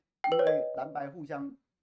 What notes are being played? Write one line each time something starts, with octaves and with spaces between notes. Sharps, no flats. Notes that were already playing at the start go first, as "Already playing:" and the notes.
G5
B4
C#5
D#5